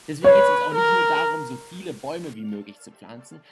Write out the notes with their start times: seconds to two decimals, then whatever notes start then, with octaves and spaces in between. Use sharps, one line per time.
0.24 B4 C#5
0.75 A#4